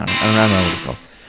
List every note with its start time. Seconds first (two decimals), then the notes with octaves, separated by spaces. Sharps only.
0.08 E3 C4